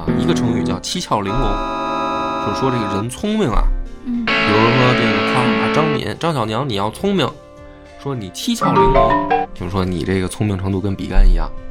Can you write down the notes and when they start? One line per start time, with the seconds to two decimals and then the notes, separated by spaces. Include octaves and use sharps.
0.08 E2 B2
1.27 D#2 C#4 E4 D#6 E6
4.28 A3 C#4
8.61 D#3 F#3 C#4
8.76 G4 A#5 D6
8.95 C#5 E5 F5 C6
9.10 D4 B5
9.30 A#4 F#5 G5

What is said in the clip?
啊，一个成语叫七窍玲珑，就是说这个人聪明啊，嗯比如说这个夸啊张敏、张小娘你要聪明，说你七窍玲珑，就是说你这个聪明程度跟比干一样。